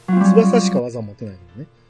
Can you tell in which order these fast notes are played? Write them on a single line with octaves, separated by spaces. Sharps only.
F#3 F4 C4 G3 C#4